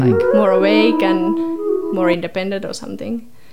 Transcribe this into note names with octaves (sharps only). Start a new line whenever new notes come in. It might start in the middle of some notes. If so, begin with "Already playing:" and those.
F#4
A#4
B4
C#5
B4
D#4
E4
E4
G#4
F#4
E4
E4